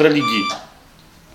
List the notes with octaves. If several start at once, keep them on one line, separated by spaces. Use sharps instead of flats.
D6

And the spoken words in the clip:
religii.